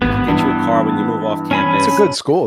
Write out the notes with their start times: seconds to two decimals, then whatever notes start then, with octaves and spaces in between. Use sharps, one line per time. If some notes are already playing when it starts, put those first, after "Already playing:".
0.02 G#1 G2 B3
0.28 G2 E3
1.51 C#4 G#5 B5